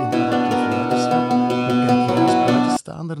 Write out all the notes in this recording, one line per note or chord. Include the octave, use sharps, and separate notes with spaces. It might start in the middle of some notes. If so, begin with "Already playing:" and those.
Already playing: D4 F#4
B2 E4
B3 D4
B3 A#4
B2
B2
B3
B3
B2
B2
B3
F#3
E4
B2 F#4
B2 D4